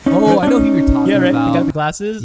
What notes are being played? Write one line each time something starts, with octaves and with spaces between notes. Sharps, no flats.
C#4 D#4
D4
C#4 D#4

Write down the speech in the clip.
oh, I know who you're talking Yeah, right. about. The guy with the glasses.